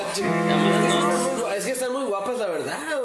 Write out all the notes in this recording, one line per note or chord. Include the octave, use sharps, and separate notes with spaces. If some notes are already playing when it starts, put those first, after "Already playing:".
E3 G#3 F4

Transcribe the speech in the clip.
las chicas. Además, es, que sí están muy, gua- es que están muy guapas, la verdad.